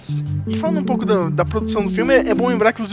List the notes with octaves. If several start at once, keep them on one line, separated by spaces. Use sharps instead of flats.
D3
G2
A3
F#3
A3
F#3
D3
E2
A3
F#3
E4
C4
F#3